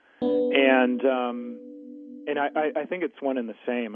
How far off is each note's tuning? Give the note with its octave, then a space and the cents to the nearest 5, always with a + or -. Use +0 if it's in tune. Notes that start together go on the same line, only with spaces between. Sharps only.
B3 +0 D4 -10